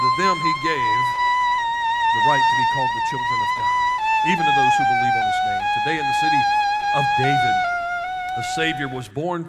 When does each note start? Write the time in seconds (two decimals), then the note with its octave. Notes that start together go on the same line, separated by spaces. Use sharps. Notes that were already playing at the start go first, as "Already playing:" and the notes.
Already playing: C6
0.77 B5
1.18 B5
1.58 A#5
3.20 B5
3.60 B5
4.01 A5
4.40 G#5
4.81 G5
5.22 F#5
5.62 G#5
6.02 G#5
6.83 G#5
7.23 F#5
7.64 F5
8.04 F#5